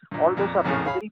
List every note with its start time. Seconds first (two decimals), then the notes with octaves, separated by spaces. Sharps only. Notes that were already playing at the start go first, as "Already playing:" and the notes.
0.11 G2 A#2
0.37 F2 A#2
0.65 A#1 F2 A2 C#3 G#4 F6
0.85 G#4 C#5 F5 B5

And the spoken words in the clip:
all those are necessary.